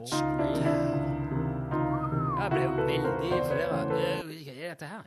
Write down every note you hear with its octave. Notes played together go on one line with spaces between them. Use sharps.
C#2 D#4 F4
D4 E4
C3 D#3
D4 E4
C#2
C3 D#3
C#2 D#4 F4
C3 D#3
C#2 E4 F#4
A4 B4
C3 D#3
A#4 C5
E2 C5 D5
B4 C#5
C#3 E3 A3
A4 B4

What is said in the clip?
en touchscreen. Dæven. Ja, jeg ble jo veldig forvirra. Hva er dette her?